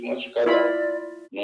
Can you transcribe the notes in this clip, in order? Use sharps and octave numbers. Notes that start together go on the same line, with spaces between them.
E4 F4 D5 B5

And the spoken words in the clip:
mas de cada um. Não